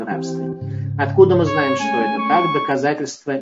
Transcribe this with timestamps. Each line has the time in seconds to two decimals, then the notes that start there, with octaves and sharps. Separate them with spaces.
0.11 E3 C4 G4
0.61 G#2 C#3
1.47 C#5
1.80 G#3 A3 C#4 G#5
2.17 C#6